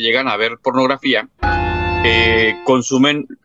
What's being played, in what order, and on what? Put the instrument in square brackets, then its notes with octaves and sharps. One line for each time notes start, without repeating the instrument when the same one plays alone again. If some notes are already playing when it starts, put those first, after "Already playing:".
[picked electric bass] G1 E2 D4 [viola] F4 A5 [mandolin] G#5 F#6